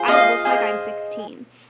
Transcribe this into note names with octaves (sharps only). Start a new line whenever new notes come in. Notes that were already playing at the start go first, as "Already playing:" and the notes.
Already playing: F4 G#4 C5
D#5 F5
G#4 C5 D#5